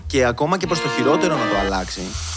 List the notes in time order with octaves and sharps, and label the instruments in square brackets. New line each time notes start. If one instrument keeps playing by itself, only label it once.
[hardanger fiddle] A#3 F4
[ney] D#4
[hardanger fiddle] G#4 E5 [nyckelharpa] D5 G5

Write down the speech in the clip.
Και ακόμα και προς το χειρότερο να το αλλάξει,